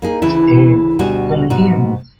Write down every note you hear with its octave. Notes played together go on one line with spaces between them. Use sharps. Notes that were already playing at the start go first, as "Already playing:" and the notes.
A#3 D#4 G#4
D2 C#3 E3 E4
D2 B2 G3 F#4 G#5
G#2 B2 F#4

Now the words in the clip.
Eh, con el tiempo,